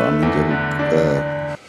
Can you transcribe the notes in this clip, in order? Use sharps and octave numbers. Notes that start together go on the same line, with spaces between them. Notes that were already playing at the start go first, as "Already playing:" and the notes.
Already playing: A3 B4 E5
E2
D3
D4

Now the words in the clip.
Rahmen, der äh,